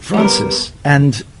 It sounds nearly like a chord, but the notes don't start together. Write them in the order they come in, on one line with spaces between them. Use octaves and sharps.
G3 B3 A#4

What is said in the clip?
Francis. And